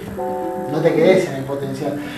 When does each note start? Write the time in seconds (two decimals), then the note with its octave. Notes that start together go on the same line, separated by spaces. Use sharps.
0.17 F#4 C5 F#5 A5
0.94 A3 C4 D#4 A4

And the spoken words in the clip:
no te quedes en el potencial.